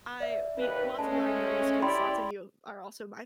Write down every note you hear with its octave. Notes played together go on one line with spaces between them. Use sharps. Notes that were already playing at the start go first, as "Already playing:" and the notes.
D5 E5
D#2 B4
G#3 A3 C#4 A5
E4 G4 D5 G5 B5 C6